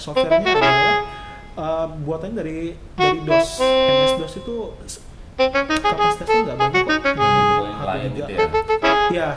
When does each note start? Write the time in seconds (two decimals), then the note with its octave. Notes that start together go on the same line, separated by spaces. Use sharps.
0.16 C4
0.31 E4
0.46 F#4
0.55 A4
0.61 C#4 E4 G#4
3.00 F#4
3.31 E4
3.60 C4
5.40 C4
5.54 C#4
5.70 D#4
5.85 G#4
6.00 G#4
6.29 A4
6.60 G#4
6.74 F#4
6.89 D#4
7.05 C#4
7.20 G#4
8.39 A4
8.54 A4
8.69 A4
8.84 C#4 E4 G#4